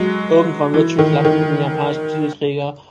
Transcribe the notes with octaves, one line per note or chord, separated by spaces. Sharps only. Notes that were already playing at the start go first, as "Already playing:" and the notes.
Already playing: F#3 G#3
E3
D#3
D#3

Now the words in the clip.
Irgendwann wird schon klappen mit dem japanischen Titelträger.